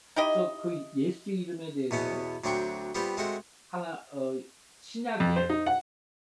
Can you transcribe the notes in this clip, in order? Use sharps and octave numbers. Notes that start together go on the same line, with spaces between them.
D#4 E4 G4 D#5
E2 B2 B3 C#4
D2 F#3 C4 D4 G5 C#6
G3 B3 C4 F4
G#3 A3 C4 F#4
F2
C5
D#4
F#5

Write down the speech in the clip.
그래서 그 예수 이름에 대해서 하나 어, 신약에